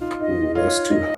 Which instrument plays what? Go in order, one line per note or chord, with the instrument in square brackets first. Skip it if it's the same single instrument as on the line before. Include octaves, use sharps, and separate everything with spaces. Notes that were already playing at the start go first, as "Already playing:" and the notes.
Already playing: [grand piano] D#4 F4
[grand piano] D#4 [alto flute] D#5
[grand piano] F4 [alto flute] C#5
[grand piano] D#4 [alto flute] D#5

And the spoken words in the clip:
Ooh, that's too high.